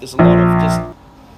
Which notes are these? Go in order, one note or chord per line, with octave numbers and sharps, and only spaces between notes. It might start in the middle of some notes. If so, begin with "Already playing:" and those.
A#1